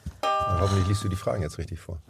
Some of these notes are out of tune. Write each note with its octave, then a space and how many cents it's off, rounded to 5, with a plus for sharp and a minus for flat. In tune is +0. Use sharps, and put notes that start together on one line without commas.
G4 +15 D#5 +0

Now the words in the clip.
ich. Hoffentlich liest du die Fragen jetzt richtig vor.